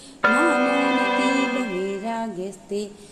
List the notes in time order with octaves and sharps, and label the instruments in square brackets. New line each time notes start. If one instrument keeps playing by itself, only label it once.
[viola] G3 C5 [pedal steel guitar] B3 D5 F6